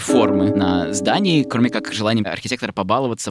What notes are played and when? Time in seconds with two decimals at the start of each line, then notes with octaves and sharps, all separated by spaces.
0.08 C4 C#4 D#4 G#4 D5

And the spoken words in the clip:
формы на здании, кроме как желанием архитектора побаловаться